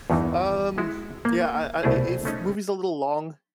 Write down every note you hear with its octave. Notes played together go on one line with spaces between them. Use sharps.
E2 G2 D#3 E3 D#4
G#3 E4 F#4
A#3
C2 B2 A3 E4 G#4
A3 C#4 D#4